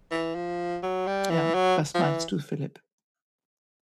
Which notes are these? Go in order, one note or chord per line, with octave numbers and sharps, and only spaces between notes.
E3
F3
F#3
G3
E3
F#3
F3
E3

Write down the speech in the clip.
Ja, was meinst du, Philipp?